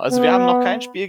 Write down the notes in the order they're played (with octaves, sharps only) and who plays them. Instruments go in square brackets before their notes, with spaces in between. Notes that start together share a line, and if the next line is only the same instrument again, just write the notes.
[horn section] B3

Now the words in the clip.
Also wir haben noch kein Spiel